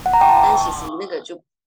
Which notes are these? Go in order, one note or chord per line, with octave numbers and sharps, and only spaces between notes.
F#5
A#5
G5
A5